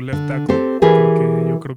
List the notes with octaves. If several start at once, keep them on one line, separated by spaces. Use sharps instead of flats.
D3
C4 G4 A4 C5
E3 G4 G#4 A#4 B4